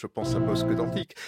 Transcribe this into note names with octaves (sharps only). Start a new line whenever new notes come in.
A#1 C3 E4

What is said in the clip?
Je pense à Bosque d'Antique.